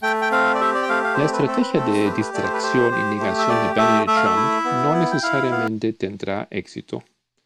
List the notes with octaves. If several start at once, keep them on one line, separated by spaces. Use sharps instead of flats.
A3 G5
G5
C4 F5
D5
G4 E5
D5
G5
A3 F5
F5
C5
C4 D5
B4
C4 A4
B4
A3 A4
G4 B4
C5
B4
A3 D5
C5
B4
G4 C5
G4
A3
E5
G4 D5
A3 E5
A3 E5
F5
E5
E4
B3
E4
G5
E4 F5
B3 F5